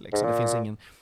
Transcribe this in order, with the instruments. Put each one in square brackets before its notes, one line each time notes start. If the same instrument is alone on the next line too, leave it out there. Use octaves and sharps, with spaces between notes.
[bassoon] G#2
A#2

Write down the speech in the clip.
Liksom. Det finns ingen,